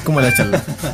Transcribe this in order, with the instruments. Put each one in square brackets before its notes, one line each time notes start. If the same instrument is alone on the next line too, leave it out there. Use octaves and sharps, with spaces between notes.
[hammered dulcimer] G5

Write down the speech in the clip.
¿Cómo la charla?